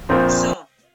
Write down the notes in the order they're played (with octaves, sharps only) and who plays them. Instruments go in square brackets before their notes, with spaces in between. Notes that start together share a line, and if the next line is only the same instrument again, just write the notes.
[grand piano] A#1 A#2 F3 [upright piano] C4